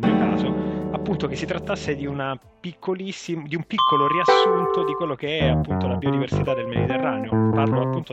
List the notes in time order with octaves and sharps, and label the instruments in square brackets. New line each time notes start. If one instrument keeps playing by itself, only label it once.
[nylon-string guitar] D#2 F#3 G3 A3 B3
[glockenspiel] C6 D6
[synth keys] G4 A4 F#5 [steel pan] B4 G5
[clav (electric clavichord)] D#2
F#2
C#3
G1
C5
G#1
C4
A2
A2
C3